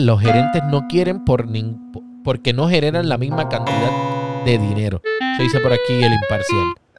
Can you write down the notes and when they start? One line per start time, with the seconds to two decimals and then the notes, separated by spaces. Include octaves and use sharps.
0.25 B3 F5
2.92 B2
3.31 C3 A#3 F4
3.67 C#3 B4
4.23 A5
5.05 A4
5.21 C4
5.39 E4
5.53 A4
5.68 B4
6.02 G#5
6.22 C#5
6.49 F4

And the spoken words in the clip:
Los gerentes no quieren por porque no generan la misma cantidad de dinero. Eso dice por aquí el imparcial.